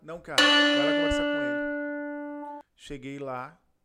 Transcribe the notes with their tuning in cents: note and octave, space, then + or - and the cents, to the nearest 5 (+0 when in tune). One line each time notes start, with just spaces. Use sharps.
D4 -10